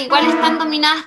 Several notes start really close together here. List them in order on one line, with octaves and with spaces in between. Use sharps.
E4 D#4 B3 A#3